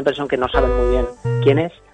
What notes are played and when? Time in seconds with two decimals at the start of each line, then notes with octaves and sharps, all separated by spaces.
0.54 G#1 B3
0.69 G1
1.25 B2 A#4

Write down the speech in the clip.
impresión que no saben muy bien quién es.